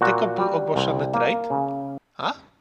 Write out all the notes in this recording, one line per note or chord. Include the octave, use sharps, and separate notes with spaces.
A#2 F#4
G3
C2
A#3
C#3